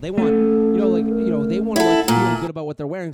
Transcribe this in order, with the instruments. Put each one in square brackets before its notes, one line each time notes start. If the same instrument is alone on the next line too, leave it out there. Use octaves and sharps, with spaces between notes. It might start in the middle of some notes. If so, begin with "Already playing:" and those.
[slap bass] A3 C#4 [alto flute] A4
[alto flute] A#4
[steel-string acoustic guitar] E4 A4 [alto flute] F#5
[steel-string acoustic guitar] A#2 [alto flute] G#5